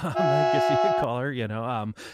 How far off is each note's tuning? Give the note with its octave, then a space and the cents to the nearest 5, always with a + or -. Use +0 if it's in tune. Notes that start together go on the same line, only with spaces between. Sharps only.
F#4 -30 E5 +0 G#5 +0